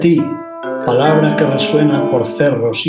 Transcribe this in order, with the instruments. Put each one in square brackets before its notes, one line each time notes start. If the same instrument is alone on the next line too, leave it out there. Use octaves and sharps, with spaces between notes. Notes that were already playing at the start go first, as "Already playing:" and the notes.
[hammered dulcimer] E4
[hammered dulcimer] C3 [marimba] F#4 C5
[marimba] D#3 G4 A4
[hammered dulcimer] D#3 D4 [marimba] G#3 G#6 [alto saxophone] A3
[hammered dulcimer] G#3 [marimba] E5
[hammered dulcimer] G3 G5 [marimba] F4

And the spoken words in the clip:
ti, palabra que resuena por cerros